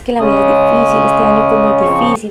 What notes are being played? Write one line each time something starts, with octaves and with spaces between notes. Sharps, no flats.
C#3 G#3 C#4 D#6
C#3 F3 C4 C#6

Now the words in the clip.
que la vida es difícil, este año fue muy difícil,